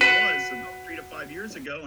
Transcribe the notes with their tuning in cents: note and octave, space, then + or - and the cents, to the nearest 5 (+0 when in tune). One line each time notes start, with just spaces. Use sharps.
F#4 +0 B4 +15